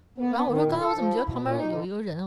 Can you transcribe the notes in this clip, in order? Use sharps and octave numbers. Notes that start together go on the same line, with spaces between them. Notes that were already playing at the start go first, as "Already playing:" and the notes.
B3
B3
D#3
A#2
A4
F3
E4
B2
A#2
D#4
D3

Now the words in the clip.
然后我说刚才我怎么觉得旁边有一个人？